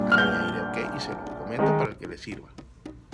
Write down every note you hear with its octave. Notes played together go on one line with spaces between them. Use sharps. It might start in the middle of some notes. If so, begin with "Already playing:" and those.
Already playing: A#2 G3 D4
F6
G6
D#3 G#3 D#4